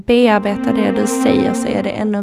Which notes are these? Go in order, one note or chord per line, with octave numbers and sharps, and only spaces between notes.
A#3 C4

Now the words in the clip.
bearbeta det du säger så är det ännu